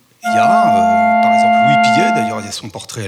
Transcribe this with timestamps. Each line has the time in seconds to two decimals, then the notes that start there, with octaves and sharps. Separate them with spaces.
0.25 A3 F5